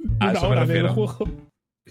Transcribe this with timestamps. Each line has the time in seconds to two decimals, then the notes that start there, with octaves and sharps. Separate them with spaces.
0.08 A2
0.42 B2
1.25 D3